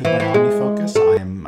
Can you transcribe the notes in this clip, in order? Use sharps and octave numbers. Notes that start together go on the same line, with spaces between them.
E3
E3
G#3
A3